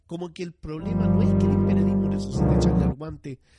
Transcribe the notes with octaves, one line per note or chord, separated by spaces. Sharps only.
G1 D#3 F3 G3
C#2 B2 D3 D#3 F3 F#3